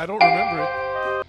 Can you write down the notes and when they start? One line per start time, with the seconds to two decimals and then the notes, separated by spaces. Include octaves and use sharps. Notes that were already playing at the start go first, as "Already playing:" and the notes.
0.21 G4 F5 G5
0.59 C5
0.95 D#5